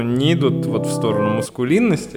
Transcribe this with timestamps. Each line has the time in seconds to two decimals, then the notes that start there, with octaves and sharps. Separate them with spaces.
0.14 C3
0.40 E3
0.68 D4
1.11 C5